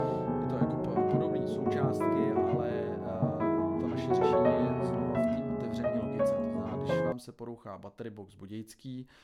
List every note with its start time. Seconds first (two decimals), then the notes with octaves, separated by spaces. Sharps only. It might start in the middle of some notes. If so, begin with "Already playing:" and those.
Already playing: E2 C3 D#3 A4 C5
0.08 F#3
0.26 E2
0.43 C3
0.61 D#3
0.78 F#3
0.96 G#2 F#4
1.13 D#3
1.31 F#3
1.48 A3
1.66 G#2 F#4
1.83 D#3
2.00 F#3 E4
2.18 A3
2.35 F#2 F#4
2.53 D#3
2.70 G#3
2.87 F#2
3.05 F#2
3.22 D#3
3.40 G#3 E4
3.57 F#2
3.75 E2
3.93 C3
4.10 F#3 F#4
4.21 A4
4.27 E2
4.33 C#5
4.45 E2 D#5
4.62 C3
4.79 F#3
4.97 E2
5.14 D#2 E5
5.32 C#3
5.49 G#3
5.67 D#2
5.84 D#2 D#5
6.02 C#3
6.19 G#3 C#5
6.36 D#2
6.54 F#2
6.71 C#3
6.88 E3 C5